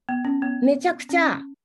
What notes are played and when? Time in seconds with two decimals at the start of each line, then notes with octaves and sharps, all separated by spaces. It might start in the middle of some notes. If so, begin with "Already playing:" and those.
0.09 B3
0.25 C#4
0.42 B3
1.09 C#4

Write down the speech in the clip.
めちゃくちゃ